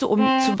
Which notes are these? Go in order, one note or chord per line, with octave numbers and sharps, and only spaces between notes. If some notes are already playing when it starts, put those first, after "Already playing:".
C4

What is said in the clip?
du, um zu